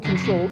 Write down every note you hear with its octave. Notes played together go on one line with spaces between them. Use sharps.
F#2 D3
C3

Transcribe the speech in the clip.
control,